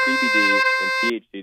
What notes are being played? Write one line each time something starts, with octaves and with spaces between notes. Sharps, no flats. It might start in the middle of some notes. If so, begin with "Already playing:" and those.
Already playing: C5
C5